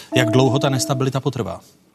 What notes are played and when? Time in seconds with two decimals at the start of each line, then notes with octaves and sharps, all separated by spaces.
0.12 D#4 E5